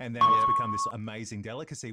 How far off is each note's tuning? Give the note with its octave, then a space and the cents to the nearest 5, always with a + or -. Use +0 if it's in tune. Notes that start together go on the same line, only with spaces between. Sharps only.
C#6 -10